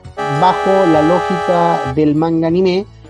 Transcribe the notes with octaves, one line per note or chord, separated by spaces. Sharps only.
G#4 D5 E5 G5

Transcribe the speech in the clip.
bajo la lógica del manga anime,